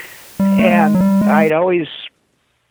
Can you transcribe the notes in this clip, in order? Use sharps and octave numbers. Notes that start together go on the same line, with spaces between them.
G3
A3
G#3
F#3
G3
G#3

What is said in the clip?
And I'd always